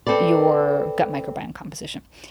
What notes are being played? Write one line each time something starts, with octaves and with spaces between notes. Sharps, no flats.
C4 A4 B4 D5